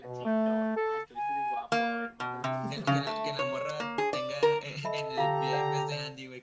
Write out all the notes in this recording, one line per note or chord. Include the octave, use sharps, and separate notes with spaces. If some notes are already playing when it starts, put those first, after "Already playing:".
B2
A3
A4
G#5
A#3
B2
C3
C#3
A3
C#5
A#3
G#4
D5
A#4
A4 D#5 E5 B5
D3 F4 G4 F5 A#5 D6
D5 F#5
D5